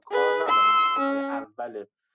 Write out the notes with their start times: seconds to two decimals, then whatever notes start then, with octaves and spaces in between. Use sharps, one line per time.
0.11 G#4 B4
0.48 C6 E6
0.99 C#4